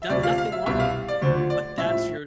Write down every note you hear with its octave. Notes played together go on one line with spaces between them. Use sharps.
E5
D2 C3 F3 D5
F5
F5
E5
C2 B2 G3 E5
F5
D5
D2 D3 F3 C5
D5
A2 F3 E5